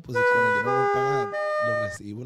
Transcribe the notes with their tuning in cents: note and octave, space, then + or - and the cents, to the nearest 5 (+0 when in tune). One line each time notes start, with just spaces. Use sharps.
B4 -5
G#4 -45
D#5 -40